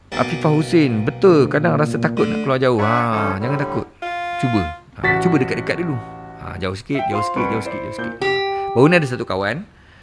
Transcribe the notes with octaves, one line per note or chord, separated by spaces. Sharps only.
B1 A#3 A5
D2
A#2
D3 A3
D4 C#5 D5 E5 F#5 C#6
D3 F3 A3 C#4 A4 C#5
A2 D3 G3
F4
A1 F#4 A6 B6
E5 G5
F4 C5 F5 C6
C2 B4 B5 C#6 C#7 D7
E4 C5 D5
A#2 G6
G4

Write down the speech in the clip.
Afifah Hussein betul. Kadang rasa takut nak keluar jauh. Ha jangan takut. Cuba. Ha, cuba dekat-dekat dulu ha, jauh sikit jauh sikit jauh sikit jauh sikit ha. baru ni ada satu kawan